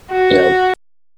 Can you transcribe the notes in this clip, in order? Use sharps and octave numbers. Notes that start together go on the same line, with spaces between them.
F#4